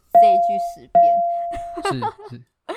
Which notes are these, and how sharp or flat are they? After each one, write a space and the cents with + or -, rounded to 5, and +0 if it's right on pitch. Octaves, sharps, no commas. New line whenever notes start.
F5 -20
F5 -25